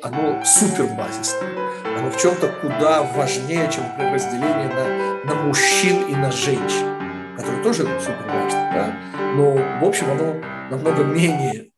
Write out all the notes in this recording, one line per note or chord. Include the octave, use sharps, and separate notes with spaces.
A2 F#5
G5
F#3
F#5
A2
C5
F#3
B4
A2 A4
C5
F#3
D5
A2 E5
F#5
G3
A2 E5
F#5
G3 G5
F#5
A2 E5
C5
G3
B4
A2 B4
G4
G3
G4
F#2 G4
F#4
D3 G3
G4
F#2
D3 G3
F#2 C5
D5
D3 G3 F#5
G5
F#2
D3 G3
C2 F#5
B2 G3
C2
B2 G3
F#5